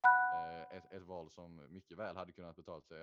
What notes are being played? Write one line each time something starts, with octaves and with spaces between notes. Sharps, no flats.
F#5 B5 F#6